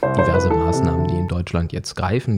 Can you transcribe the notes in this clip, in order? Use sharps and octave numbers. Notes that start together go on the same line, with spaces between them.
C2 C5
C5
C2
B4
E3 A4
C3
D2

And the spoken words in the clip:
diverse Maßnahmen, die in Deutschland jetzt greifen.